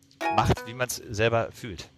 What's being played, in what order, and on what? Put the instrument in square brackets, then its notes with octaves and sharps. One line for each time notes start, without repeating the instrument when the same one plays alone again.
[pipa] E4 F#4 A#4 G#5
B3